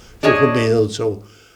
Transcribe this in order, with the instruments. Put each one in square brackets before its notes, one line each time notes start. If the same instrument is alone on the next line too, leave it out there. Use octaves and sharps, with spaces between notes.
[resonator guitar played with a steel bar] D4 G#4 C#5 D#5